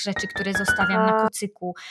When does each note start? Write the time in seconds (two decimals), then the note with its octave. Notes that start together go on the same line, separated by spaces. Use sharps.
0.16 A#6
0.36 A6
0.55 G#6
0.68 F#6
0.81 F6
0.94 A3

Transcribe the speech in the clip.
rzeczy, które zostawiam na kocyku